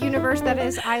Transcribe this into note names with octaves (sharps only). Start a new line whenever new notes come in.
A2 E4
G2 E4
F2 D4
D4
F2 C4
F4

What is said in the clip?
universe that is I